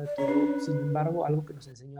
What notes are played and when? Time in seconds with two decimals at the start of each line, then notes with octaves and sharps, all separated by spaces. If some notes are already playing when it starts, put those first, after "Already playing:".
0.06 D5
0.17 C#4 C#5
0.27 D4 B4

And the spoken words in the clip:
de todo. Sin embargo, algo que nos enseñó